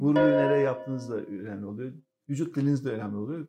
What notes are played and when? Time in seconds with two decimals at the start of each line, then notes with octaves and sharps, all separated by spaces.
0.16 F4 C5 D#5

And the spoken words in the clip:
Vurguyu nereye yaptığınız da önemli oluyor. Vücut diliniz de önemli oluyor.